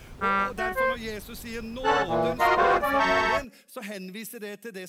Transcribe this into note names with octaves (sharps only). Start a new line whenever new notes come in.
G3
F#4
C5
D3 C#4 A4 A5 F#6
A#2 E3
F4 F#4 A#4 D#5 A#5 C6
G3 G#3 B3 F4 F#4 C5
C#4 D5
F#2 E5 A5 A#5 C#6 G6